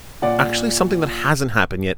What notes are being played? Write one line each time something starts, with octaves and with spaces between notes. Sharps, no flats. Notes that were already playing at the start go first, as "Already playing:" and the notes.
A#2 A#3 D5 F#5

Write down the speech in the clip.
actually something that hasn't happened yet.